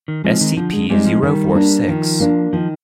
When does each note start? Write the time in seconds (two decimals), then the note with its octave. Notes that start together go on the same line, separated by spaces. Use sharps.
0.08 D#3
0.24 F3 G#3 C4 D#4
0.41 D#3
0.57 D3 F3
0.73 G#3
0.90 G3 G#3 C4 D#4
1.06 F3
1.22 D#3 G3
1.55 A#3 D4
1.88 D#3 F3
2.20 A#3 D4
2.53 D#3 F3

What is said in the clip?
SCP 046.